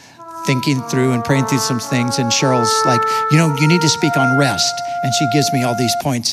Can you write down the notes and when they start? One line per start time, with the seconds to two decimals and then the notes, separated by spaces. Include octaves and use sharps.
0.19 E4
0.75 A#3
1.29 A3
1.84 C#4
2.38 A4
3.48 A#4
4.02 F5
4.57 F5
5.11 F5
5.66 F5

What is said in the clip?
thinking through and praying through some things. And Cheryl's like, you know, you need to speak on rest. And she gives me all these points.